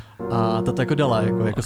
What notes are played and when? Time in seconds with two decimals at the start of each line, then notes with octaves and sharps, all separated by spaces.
0.19 A#2 F#3 A#3 F4
1.04 A#2 F#3 A#3 F4